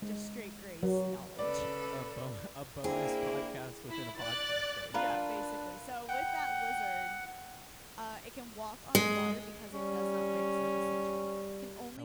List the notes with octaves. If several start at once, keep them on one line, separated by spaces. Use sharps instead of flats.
G#3
F#3
C#3 A4 B4 D5
A#3 C4 D4 E4 G#4
E4
D5 F#6 A6
D4 F4 A#4 B4
F#5 G5
G#3
G3 C#4